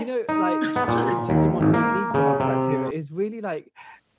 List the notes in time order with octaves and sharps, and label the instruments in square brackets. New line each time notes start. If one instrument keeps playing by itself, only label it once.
[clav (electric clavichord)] D#4
B3
A#2
D#2
G#1
A#3
C#3
C3